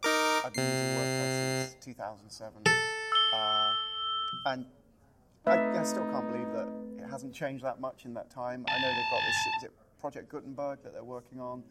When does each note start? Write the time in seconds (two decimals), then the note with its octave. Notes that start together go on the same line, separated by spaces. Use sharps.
0.03 D#4 A#4 D6
0.54 C3 C7
2.66 A4
3.12 E6 G7
5.47 A3 C4 D#4 B4 E5 A6
8.68 G#5 A5